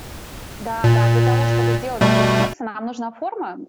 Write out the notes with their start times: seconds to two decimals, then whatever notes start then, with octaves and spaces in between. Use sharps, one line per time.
0.84 A#2
2.01 B2 G3 A3